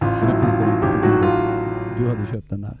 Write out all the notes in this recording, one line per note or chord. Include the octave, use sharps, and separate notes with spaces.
A1 F4
A2 F#3 E4
A1 F4
A2 F#3 F4
A1 G4
A2 F#3 F#4
F4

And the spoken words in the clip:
Så den finns där ute på bordet. Du hade köpt den där.